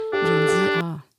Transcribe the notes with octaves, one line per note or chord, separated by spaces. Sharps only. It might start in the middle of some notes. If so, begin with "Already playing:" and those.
Already playing: A4
D4 G4
A4
A4
G4